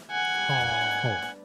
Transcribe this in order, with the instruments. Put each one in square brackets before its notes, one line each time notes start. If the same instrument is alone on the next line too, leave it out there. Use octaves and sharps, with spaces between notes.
[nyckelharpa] F#5 [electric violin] G#5